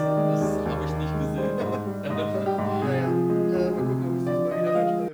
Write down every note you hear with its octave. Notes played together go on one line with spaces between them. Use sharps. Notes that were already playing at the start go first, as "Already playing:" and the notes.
Already playing: D#3 D5
G#3
D#2
D#2
D#3
G#3
G3 C5
G#2
G3
G#2 D#5
G3
G4
G#2
C3 G#4
F3
G#3
D2
C3
F3
D3 D5
F3 D#5
D#5
G#3 F5